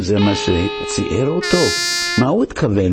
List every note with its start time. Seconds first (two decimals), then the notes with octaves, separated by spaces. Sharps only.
0.18 G#4 A5
1.43 F4